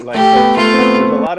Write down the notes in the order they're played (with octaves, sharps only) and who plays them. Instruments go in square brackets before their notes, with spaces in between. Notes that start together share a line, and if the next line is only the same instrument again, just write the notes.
[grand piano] A3 [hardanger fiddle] G4
[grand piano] B3
[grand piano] A3 [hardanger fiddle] F4
[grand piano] C4
B3